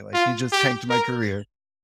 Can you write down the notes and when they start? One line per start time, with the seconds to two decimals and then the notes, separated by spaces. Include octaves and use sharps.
0.13 F4
0.52 G4
0.90 A#4